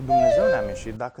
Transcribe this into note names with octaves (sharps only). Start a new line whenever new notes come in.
F5
E5
D5
C5